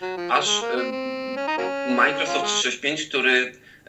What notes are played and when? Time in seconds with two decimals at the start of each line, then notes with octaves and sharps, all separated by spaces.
0.02 F#3
0.17 F3
0.31 F#3
0.46 G#3
0.61 A#3
0.76 C4
0.92 C4
1.36 C#4
1.47 D#4
1.58 F#3 A#3 C#4
2.27 C#4 F4
2.42 G#3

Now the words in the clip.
aż Microsoft 365, który